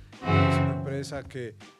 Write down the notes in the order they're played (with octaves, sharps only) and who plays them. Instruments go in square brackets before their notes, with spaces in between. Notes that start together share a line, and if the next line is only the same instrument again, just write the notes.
[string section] F#2 C#3 E3 C4 F#4